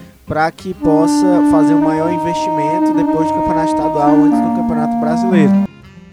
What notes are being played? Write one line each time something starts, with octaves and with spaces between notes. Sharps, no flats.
D4
D#4
D#4
D4
D#4
D#4
D4
A#3
G3